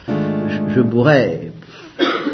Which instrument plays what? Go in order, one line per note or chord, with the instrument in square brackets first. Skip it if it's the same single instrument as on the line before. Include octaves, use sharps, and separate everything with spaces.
[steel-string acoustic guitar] G#2 D#3 G#3 A3 D4 F4